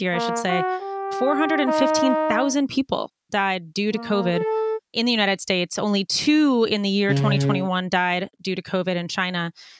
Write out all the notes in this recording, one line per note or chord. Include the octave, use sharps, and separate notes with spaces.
A#3
F#4
G4
D#4
A#3
A4
C#3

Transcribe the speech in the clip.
year, I should say, 415,000 people died due to COVID in the United States. Only two in the year 2021 died due to COVID in China.